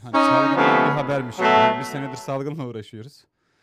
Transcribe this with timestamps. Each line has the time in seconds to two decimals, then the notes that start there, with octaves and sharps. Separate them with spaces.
0.12 C#4 D#4
0.54 C3 F3 A3 B3 C#4
1.38 B2 F#3 A3